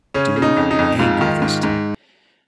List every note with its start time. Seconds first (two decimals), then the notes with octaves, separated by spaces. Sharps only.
0.14 C#3 C#4
0.36 C#3
0.42 D#4
0.57 F2
0.71 D#4
0.79 F2
0.99 G#2 F4
1.21 D#3
1.42 G#2
1.63 G#2